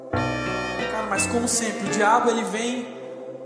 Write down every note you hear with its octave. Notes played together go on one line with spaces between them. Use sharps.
B1 D5 D#5
F#3
B4 G5 A#5
F#2 D#4 E5 A5
A#3
D4 G#4 A4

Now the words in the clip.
Cara, mas como sempre, o diabo ele vem